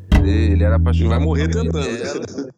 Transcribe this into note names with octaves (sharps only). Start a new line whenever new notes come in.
E2 D4